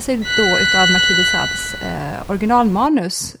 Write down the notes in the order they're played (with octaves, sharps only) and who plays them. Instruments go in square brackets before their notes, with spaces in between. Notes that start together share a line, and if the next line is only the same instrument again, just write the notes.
[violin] F#6 B6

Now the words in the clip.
sig då utav Marquis de Sades eh, originalmanus